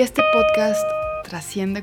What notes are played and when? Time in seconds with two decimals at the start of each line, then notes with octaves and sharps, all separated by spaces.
0.19 D#5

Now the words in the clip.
este podcast trasciende